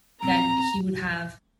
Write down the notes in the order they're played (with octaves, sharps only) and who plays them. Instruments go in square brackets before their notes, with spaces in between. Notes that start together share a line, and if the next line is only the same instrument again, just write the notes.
[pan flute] C4 [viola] A#5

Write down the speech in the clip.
that he would have